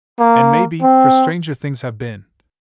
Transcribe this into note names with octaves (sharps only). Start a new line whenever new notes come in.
A#3
C4